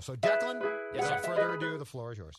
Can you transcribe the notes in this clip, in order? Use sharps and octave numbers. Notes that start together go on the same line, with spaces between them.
E4 G#4 B4 E5
E4 G#4 B4
E4 G#4 B4 F#5
F#5
E5
E4 G#4 B4 D#5
B4
B4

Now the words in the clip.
So, Declan, Yes, without sir. further ado, the floor is yours.